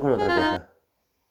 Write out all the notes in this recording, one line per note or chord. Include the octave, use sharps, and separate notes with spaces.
G#4
F4
D#4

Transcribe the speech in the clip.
con otra cosa.